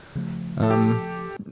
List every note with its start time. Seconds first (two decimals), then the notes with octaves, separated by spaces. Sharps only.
0.15 C#3 F3 A3
0.63 A4
0.70 G4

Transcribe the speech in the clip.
Ähm,